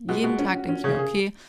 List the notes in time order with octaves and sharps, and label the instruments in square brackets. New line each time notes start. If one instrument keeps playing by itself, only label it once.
[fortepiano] B2 [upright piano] G#3
[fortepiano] B2 [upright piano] F#4
[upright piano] C#4
F#4
C#4
[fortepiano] C#3 [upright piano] G#4
[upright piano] G#4